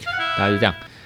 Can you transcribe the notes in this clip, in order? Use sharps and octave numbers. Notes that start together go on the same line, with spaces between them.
F5
F#5
E4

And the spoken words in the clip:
大概就这样。